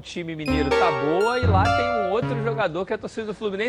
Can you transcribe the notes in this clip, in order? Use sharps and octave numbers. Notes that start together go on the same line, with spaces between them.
D2 C4 D#7
G4 A#4 C#5 A5 A#5 C#6
F6
A1 F#2
D5 F5 E6 F6
C#3